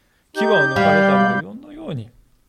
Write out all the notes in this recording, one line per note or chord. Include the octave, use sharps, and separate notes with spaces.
D#4 G4 G6
G3 D5 F5 B5
G#2 B5